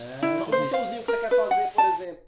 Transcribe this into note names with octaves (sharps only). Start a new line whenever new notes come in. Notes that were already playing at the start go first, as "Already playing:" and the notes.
E4
C5
F5
A#4
B4
F#5
A5